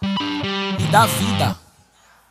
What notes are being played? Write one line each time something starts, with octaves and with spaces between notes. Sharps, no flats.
G3
D4 B5
G3
A2 D#3
A2 C5
G2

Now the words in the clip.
me dá vida.